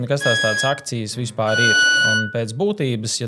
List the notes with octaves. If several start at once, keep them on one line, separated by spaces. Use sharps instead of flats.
G#6
F#6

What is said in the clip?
nu, kas tās tādas akcijas vispār ir. Un pēc būtības, ja